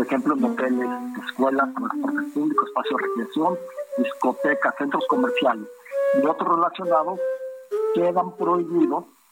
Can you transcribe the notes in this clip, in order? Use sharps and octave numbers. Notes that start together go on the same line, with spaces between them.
A#3
B3
C4
C4
D4
C#4
D4
G#4
A4
G4
C5
D5
C#5
C#5
C5
A#4
B4
C#5
C5
C5
G#4
A4
G#4
F4